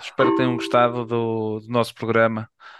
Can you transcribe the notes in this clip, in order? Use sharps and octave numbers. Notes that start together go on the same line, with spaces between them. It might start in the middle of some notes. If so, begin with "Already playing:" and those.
E4 G4 C6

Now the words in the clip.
Espero que tenham gostado do, do nosso programa.